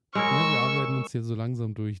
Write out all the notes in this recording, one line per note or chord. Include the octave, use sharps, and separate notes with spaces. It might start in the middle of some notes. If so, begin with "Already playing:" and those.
G#3 A#4 C#5 C#6 E6